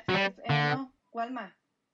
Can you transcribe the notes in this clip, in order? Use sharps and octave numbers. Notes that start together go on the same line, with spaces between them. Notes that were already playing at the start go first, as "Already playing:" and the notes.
F#3
G3
D3